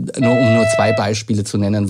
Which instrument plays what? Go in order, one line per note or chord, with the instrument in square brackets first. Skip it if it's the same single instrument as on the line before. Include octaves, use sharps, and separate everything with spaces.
[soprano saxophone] E5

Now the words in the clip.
Nur um nur zwei Beispiele zu nennen.